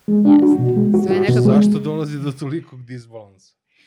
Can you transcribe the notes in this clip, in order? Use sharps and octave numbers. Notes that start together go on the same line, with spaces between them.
G#3
D4
F#4
B2
G#3
F#4
F#4
B2
G#3